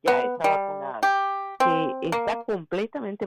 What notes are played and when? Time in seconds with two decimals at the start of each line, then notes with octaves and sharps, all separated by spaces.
0.08 B3
0.44 G3
1.03 G4
1.60 C4
2.12 A#3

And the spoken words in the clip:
ya está vacunada, que está completamente